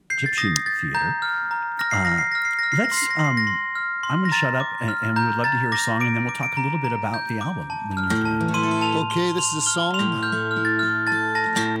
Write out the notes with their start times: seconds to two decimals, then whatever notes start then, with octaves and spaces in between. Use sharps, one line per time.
0.10 G6 C7
0.26 A6
0.38 D#6 A#6
0.66 G6 A6
0.95 A#5 G6
1.22 F6
1.51 A#5
1.79 F6 A#6
1.91 C7
2.05 F6 A#6
2.18 C7
2.32 F6 A#6
2.45 C7
2.59 F6 A#6
2.72 C7
2.84 A#6
2.92 C6
2.97 C7
3.10 A#6
3.19 C6 C7
3.37 A#6
3.47 C6
3.75 F6
4.03 C6
4.25 A#6
4.32 A#5 A6
4.60 D6
4.88 F6
5.16 A#5 G6
5.44 A#5 A6
5.72 D6 A#6
6.00 D6 D7
6.29 D6
6.43 D7
6.57 A#5
6.85 A#5
7.14 G6
7.41 D6
7.70 A5
7.97 F6
8.25 A5
8.54 C6 D#7
8.81 A5 F7
9.10 C6 G7
9.38 C6 F7
9.66 F6 G7
9.94 C6 F7
10.23 F6 G6
10.51 F6
10.65 A6
10.79 F6
11.07 A5 A6
11.35 A5 A#6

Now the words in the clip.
Egyptian Theater. Uh, let's. Um, I'm going to shut up, and, and we would love to hear a song, and then we'll talk a little bit about the album when you're done. Okay, this is a song